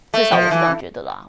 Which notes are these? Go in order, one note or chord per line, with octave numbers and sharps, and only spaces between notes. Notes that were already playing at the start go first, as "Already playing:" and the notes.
A3
F3
E3